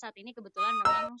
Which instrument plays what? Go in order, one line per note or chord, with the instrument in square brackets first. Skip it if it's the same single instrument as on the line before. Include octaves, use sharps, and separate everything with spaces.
[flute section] D#6
[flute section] D#5 A#5 [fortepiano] E6